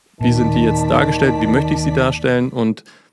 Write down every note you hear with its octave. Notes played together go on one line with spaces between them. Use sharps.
D#2 A#2 D#3 D5 A5 B6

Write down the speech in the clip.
Wie sind die jetzt dargestellt? Wie möchte ich sie darstellen? Und